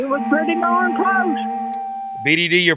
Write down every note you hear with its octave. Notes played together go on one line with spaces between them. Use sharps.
A3 A#3 G5